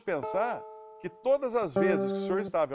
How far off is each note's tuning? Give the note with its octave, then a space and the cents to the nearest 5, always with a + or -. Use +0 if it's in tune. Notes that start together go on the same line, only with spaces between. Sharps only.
A4 -20 D#5 +40
G3 +0 D5 -20